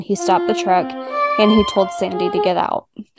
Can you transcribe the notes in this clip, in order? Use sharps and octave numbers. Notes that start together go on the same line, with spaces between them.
F4
C4
D5
C6
F5
G#4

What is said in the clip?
He stopped the truck and he told Sandy to get out.